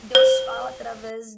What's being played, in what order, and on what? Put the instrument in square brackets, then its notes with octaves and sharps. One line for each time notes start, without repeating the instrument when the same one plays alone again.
[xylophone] C5